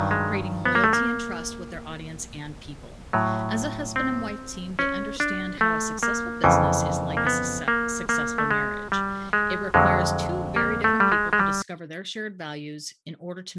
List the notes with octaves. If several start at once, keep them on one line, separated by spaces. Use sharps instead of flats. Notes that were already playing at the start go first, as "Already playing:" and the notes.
Already playing: G2 D#3 F#3
G#3
B3
A#3
A3
A#3
A2 F#3
C4
C#4
D4
A3
A#3
F2 C#3 E3
A#3
B3
A#3
A#3
A3
G#3
G3
G#3
F2 D3 F#3 G#3
A#3
A3
G3
G#3
G#3
G3